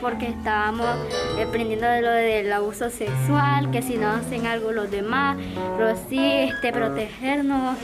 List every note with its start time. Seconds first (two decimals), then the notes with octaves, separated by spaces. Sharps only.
0.08 D#2 A3 C4
0.82 D2 D3 B4
1.11 G#4 A4 B4 D5 F5 G5
1.30 A#2 E4 A#4 B4 G5 A5
3.07 C3
3.96 E2
5.10 F#2
5.56 F#3
6.17 E4
6.50 G#6
6.73 C#3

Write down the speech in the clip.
porque estábamos aprendiendo de lo del abuso sexual, que si no hacen algo los demás, pero sí este, protegernos